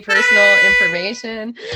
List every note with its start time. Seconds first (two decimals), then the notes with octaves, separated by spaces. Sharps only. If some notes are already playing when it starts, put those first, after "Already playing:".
0.09 A4
0.14 B4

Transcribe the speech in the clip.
personal information